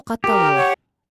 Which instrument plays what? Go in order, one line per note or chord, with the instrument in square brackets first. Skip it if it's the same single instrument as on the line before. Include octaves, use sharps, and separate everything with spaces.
[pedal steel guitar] G4 [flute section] A#4
[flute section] C#5 F#5 C#6